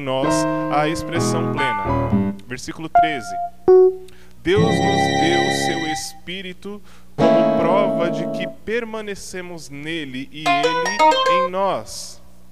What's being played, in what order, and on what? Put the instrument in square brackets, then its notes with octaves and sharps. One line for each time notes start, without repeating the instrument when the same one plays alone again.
[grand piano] D#3 C5 E5 A#5
B2 E3 G#3
A5 D6 F#6 C7
D#1 C#4 B5
G2
[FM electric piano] F5
F#4
[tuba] C#2 [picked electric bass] G#2 E3 F3 [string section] G5 A#6 B6
[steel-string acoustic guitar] D#3 A3 A#3 C#4 D#4 E4
[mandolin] F4
B4
A#5
D#4
C5
C5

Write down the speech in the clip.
nós à expressão plena. Versículo 13. Deus nos deu seu Espírito como prova de que permanecemos nele e ele em nós.